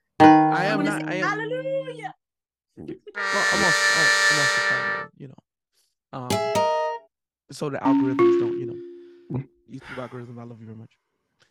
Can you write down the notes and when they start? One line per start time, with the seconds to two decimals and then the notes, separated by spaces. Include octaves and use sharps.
0.20 D#3 B4
3.18 G3 A4 A#4 D5
6.30 G#4 E5
6.55 A#4 D#5
7.85 C#4
8.19 F4